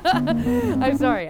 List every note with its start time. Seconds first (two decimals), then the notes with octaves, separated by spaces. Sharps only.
0.13 D3 B3
0.30 A#3
0.38 F2
0.46 B3
0.62 G#2 B3
0.75 C4
0.86 G#2 C#4
1.00 D4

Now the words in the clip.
I'm sorry.